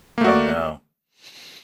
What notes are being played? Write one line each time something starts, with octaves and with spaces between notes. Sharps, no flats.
A3 A#3 F#4 D5